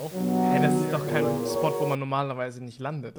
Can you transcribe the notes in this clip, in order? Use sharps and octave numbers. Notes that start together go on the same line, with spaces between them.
B1 G2 B2 F#3
E2 A#2
F#4 G#4 A#4 C#5